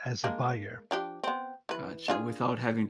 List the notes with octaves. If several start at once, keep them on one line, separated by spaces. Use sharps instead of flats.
G#3 A#3 D4
F3 D4 G4
B3 C4
E3 B4
D4 F4 G#4